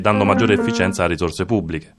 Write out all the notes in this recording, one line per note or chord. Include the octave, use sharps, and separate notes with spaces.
C4
C4
B3
B3
A#3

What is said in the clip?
dando maggiore efficienza a risorse pubbliche.